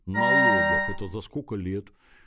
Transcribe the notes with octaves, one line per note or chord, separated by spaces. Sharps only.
G3 A#5